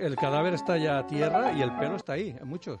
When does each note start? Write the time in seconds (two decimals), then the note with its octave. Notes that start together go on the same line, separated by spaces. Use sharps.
0.17 F#4 A5
0.34 G#3
0.49 C#4
0.66 F#4
0.81 C#4
0.98 F#4
1.14 G#3
1.21 E5
1.30 F#4 F#5
1.45 B2 G#5
1.62 B2
1.78 A3 E5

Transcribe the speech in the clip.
el cadáver está ya a tierra y el pelo está ahí, muchos.